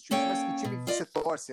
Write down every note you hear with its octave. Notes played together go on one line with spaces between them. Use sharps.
A#3 C#4 A4 C#5 G5
B2
F4 D5 D#5